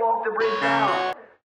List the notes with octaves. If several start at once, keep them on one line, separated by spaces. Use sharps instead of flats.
B4 C#5
C#3
F#4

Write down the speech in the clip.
walk the bridge now.